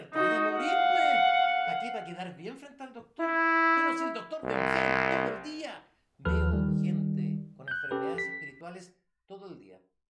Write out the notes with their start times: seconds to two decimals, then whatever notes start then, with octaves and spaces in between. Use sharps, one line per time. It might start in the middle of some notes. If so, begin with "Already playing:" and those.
0.14 D#4 F#4
0.59 F5 F#5
3.20 E4
4.44 C2
6.25 D#2 F3 A4 B4 F6
6.53 D#3 G3
7.68 F#6 G6
7.91 C#4 G4 A4 B4
8.18 B6